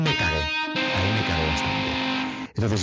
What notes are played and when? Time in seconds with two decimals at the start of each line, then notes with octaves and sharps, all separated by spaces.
0.06 D#4
0.76 C4 D#4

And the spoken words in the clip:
me cagué ahí me cagué bastante. Entonces